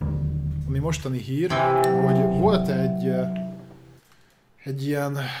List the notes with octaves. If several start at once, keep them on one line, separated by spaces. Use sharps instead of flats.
E1 D#2 D3
C3 E3 G#5 E6
F#3 E5